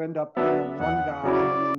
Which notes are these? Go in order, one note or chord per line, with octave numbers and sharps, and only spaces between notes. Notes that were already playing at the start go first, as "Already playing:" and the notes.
F#3 B3 D4 E5
E2 F#5
C#3 F#3 C#4 E4 D5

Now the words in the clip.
end up being one guy, and then